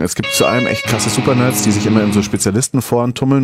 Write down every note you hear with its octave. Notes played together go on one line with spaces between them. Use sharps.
C#5
G#2 B2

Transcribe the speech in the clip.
Es gibt zu allem echt krasse Supernerds, die sich immer in so Spezialistenforen tummeln.